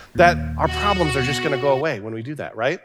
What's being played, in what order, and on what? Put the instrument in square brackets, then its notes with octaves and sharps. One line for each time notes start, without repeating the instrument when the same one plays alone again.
[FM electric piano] D#2 A#2
[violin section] F#4
[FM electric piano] B2